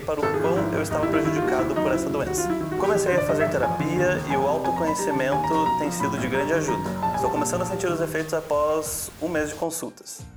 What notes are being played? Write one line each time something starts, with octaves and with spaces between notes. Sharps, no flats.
G#1 A4
G#4
F3
G4
G#2 E4
G#1
D#2 D#4
E4
G3
E4
D#3 E4
F4
D#2
F#4
D2 E4
F#3 D#4
C#3 E4
D2
D#2 F#4
F4
F#3
E4
D#3 E4
F#4
D#2
G4
A1 G4
C5
D3
D5
G2 D#5
E5
A1
F3 G#5
D3
D#2
E1
F#1 G#5
C3
F2 G#5
A#5
F#1
B5
G3 A#5
A5
D3
D#2 G#5
A#5
F1
A#5
B1 A#5
F3
A2 B5
B1
G3 A#5
D#3
F#2 A#5
F#1
A#1 A5
G#5
G3
A5
A#2 A5
A#1
G3
D#3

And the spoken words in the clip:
para o quão eu estava prejudicado por essa doença. Comecei a fazer terapia e o autoconhecimento tem sido de grande ajuda. Estou começando a sentir os efeitos após um mês de consultas.